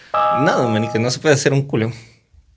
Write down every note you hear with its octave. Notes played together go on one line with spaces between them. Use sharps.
D#5 G#5 D6 E6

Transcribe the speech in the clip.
nada, manica, no se puede hacer un culo.